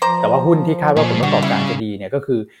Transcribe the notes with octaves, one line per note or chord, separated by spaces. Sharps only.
F3 C5 D5 A#5
A#2 C#4
D3 G3 F#4
C#3 E4